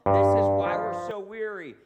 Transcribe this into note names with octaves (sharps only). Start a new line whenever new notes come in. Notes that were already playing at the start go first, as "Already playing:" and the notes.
G2
F3